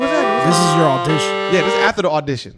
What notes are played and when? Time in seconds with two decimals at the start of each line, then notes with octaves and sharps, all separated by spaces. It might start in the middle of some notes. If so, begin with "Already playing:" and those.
Already playing: E3
0.16 F4
0.22 G4
0.51 F3
1.08 G3 A4
1.61 A4
1.65 A#4